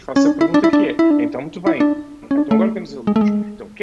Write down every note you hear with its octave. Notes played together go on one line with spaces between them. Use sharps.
C#4
D4
E4
D4
E4
D4
E4
D4
E4
D4
C#4
D4
A3
G#3
A3
G#3